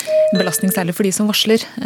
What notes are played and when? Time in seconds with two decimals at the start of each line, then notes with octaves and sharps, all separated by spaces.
0.07 D#5
0.35 A4